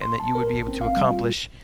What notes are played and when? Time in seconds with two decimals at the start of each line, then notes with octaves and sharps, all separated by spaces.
0.02 C6
0.20 A5
0.35 A#4
0.54 G#1
0.68 C4
0.81 F5
0.97 G3
1.11 F4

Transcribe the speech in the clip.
and that you would be able to accomplish